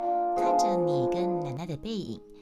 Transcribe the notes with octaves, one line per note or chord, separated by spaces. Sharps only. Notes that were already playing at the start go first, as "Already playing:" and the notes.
Already playing: A#3 D4 F4 A#4 D5
F3 G#3 B3 D4 G#4